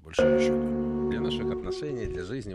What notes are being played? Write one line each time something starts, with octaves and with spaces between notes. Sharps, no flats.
D2 A#3 F#4 C5